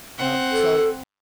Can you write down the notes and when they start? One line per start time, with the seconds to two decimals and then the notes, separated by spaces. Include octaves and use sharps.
0.18 C4 F#5
0.51 A4